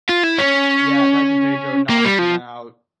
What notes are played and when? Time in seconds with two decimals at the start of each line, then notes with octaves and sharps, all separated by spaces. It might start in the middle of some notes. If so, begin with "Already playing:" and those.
0.09 F4
0.23 E4
0.38 C#4
1.90 A#3
2.05 G3
2.19 F3